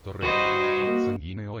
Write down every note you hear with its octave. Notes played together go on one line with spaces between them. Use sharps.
G3 F#4 B4 C5 D#5
A#3